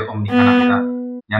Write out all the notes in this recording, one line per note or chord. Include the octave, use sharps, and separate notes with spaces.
B3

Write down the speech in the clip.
omnicanalidad. Ya